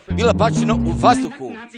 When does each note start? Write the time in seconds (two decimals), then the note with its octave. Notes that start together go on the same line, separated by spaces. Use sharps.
0.10 F2
0.25 G2
0.41 D#3
0.57 A#3
0.72 C2
0.88 A#2
1.03 C4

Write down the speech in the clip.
bila bačena u vazduhu